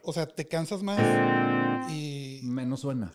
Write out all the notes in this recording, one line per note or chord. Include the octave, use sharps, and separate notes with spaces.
A#2 D3 G#3 C4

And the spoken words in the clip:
o sea, te cansas más y Menos suena.